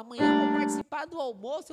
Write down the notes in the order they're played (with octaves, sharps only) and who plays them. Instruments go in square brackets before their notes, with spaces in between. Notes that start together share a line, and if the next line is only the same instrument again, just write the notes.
[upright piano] A2 G3 A#3 [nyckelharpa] D4